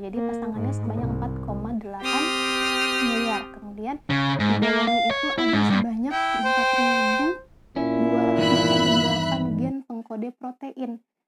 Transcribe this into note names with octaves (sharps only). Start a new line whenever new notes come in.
A#3
G#2
C2
C4 G4 G5 D#6 F6
C#3
G#2
A#3
F5
C#5
E4
G#2
G2
E4 G5
C5
A#2 C#4 E4
E2 G2 D#3 E5 B5 F#6